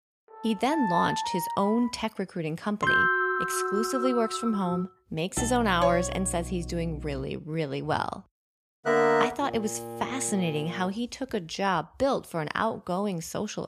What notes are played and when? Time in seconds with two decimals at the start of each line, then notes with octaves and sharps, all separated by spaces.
0.30 A4
0.69 A5
1.23 A#5
1.57 B5
2.83 F#4 C6 E6 G6
5.37 B1 A4
5.82 C#5
8.86 D3 A#3 B3 A#4 E5 F#6
9.40 A#2